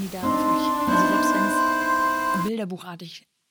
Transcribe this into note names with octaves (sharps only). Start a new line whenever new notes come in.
C4 D4 D#4 C6
B3 D#4 E4 C5 F#6